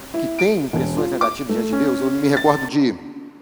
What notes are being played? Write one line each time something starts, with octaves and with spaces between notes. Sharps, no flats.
E4
D7
E1
F4
D6
A3
C#4
A6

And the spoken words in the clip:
que têm impressões negativas diante de Deus? Eu me recordo de,